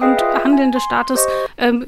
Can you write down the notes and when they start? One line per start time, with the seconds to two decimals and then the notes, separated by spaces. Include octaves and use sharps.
0.01 G#4 B4 D#5 F5 G5 D#6
0.17 F4 E5
0.53 G#5
0.76 C6
1.15 G4 C5 D#5 C#6